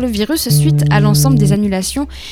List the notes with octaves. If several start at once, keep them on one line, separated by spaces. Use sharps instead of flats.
D3